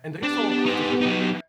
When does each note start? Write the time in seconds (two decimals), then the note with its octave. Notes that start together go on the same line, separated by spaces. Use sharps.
0.23 B3 D4 G4
0.66 D#4 C5
1.01 F#3 D#4